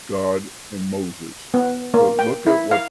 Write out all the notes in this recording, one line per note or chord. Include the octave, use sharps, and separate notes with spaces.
B3
A#3
G5
E4
F5